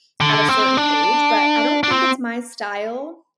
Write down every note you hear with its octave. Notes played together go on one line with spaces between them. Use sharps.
D3
C4
D4
D4
C4